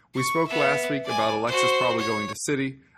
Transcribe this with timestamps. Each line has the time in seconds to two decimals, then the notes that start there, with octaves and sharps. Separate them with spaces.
0.14 C#6
0.47 B3 E5
1.04 D5 G#5
1.47 F#4 C5
1.99 C#5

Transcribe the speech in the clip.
We spoke last week about Alexis probably going to City.